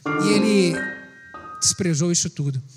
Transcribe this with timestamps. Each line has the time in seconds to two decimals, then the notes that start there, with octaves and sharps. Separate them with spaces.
0.05 D3 D#3 D6 F6 C7
0.30 G3 C4 D#7
0.73 G6 A#6
1.34 D#6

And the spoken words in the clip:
E ele desprezou isso tudo.